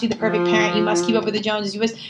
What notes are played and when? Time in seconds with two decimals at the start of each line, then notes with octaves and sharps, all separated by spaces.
0.22 F3 F4